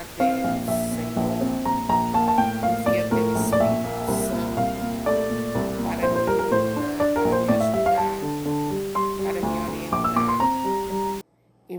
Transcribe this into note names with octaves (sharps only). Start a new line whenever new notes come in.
C4 F5
A#1
A#1 E5
A#2
A#1
C4
A#1 A#5
A#1 A#5
A#3 A5
A5
A2 G5
A#3 F5
A2 D5
A2 A#4
A#1
D5
A#1 E5
A#3
C2
A#2
C2 F5
A#2
A3 D5
A#2
C2
A#2
A#1 C5
C5
G3 A#4
A#4
A2 C5
D4
D4 D5
A#4
A#1
C5
A2 D5
E5
G3 E5
F5
G3 A5
D3
D3
G3
G3 C6
G3
D2
D2
A#1 D6
E6
A#2 D6
C6
C4 A#5
G3
G3